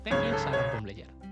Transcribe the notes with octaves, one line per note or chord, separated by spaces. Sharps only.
G#1 F#2 C#3 C#5
A4
C#5